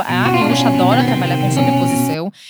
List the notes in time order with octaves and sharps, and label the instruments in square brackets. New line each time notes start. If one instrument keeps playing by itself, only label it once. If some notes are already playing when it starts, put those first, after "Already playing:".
[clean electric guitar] B2
B2 F#4
F4
B2 D4
C#4
B2
B2
D#3 C4
B3
C3 C4
D#3
C3
B2 C#4
B2
B2